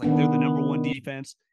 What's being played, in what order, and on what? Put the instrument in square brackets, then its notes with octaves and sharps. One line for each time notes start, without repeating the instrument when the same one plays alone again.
[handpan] D#3 B3 D4